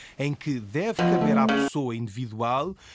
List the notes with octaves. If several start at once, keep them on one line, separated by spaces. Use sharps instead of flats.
B2 F3
A3
C#3